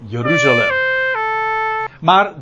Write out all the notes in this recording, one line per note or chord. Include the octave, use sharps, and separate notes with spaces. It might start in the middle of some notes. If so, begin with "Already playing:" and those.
D5
C5
A4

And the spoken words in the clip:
Jeruzalem. Maar